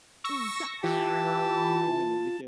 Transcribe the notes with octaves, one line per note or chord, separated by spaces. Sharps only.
C#6 E6 A#6
E3 F4 G4 A5